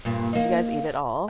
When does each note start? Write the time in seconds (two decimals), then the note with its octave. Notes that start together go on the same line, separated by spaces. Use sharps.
0.05 G2 A#2
0.33 A#3 D#4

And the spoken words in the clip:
Did you guys eat it all?